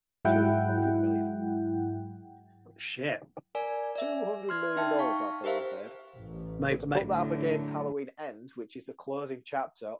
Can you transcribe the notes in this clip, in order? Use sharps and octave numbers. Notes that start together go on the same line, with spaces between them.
G#2 F#3 G#3 E4 F#5 G5
A#4 D5 G#5
D5 E5
C6 F6 G#6
D#4 E5 G5 A5
F5 C#6
G4 A#4 C5 E5 F5
A1
A2 D3 F#3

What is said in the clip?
Two hundred million. Shit. Two hundred million dollars that film has made. Mate, so to mate, put that up against Halloween Ends, which is the closing chapter